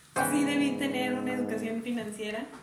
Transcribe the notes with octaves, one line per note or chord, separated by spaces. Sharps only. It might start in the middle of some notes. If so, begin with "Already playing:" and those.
G#2 C#3 E3 B3 C5 D5 G5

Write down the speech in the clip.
sí debí tener una educación financiera,